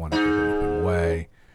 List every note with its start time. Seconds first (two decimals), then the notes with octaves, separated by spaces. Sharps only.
0.12 G#2 D#4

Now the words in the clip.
want to give anything away.